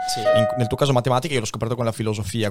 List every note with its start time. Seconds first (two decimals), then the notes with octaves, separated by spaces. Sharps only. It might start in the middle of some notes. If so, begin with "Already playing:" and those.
Already playing: F#5
0.26 D#5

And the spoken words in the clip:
Sì. In- nel tuo caso matematica, io l'ho scoperto con la filosofia.